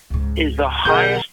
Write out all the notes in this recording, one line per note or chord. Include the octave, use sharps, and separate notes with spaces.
C#2 G#2
B1 D3 G#4 A#4 D#5 F#5 G6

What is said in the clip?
is the highest